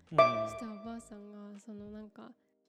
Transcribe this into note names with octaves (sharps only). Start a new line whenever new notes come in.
E5 D6